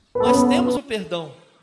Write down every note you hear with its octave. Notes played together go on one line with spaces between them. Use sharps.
B4
A4
B3
C#4
B3